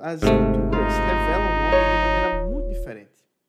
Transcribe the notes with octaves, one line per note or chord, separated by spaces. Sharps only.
G1 G#2 C3 A3
D#4 F4
C#5
D#1